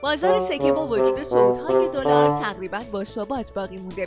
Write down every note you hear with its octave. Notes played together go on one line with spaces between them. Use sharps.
F#3
C#3
C3
B2
C3
D3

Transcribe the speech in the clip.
بازار سکه با وجود صعودهای دلار تقریبا با ثبات باقی مونده.